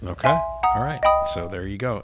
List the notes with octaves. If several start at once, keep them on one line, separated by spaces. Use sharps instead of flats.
E5 G#5 C6
F#5 A#5 D#6
D#5 G5 B5 D#6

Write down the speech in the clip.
Okay. All right. So there you go.